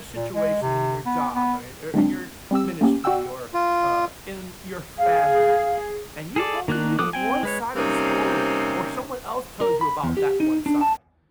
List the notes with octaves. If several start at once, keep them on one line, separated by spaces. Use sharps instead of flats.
A#2
G#3
C3
B3
B3
D3 D#3 F#3 G#3 C4 D4
G3 C4 G4 E6
A3 A#3 C#4 G4
F#4 D5 F#5 G5 E6
F4
G#4 F5
G#4 A4 D5
D#3 A#3 D4 F#6
F3 A4 D6 D#6 F#6
C4 G5 G#5
G#3 B4 C#5
C3 G3 A#3 C4 C#4 D#4
A#4
B5
E2
G4
D#4
D4
A5